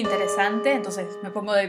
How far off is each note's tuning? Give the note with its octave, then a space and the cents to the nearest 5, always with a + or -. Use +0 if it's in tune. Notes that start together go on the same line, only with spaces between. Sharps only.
G#3 -10 D5 +5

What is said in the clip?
interesante, entonces me pongo de